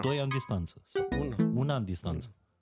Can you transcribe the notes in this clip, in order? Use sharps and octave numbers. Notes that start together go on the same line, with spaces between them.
A#5 B5
B5 C6 D#6 G#6 C#7
G4 F#5
C2 B3 A#6 D#7
E3 A3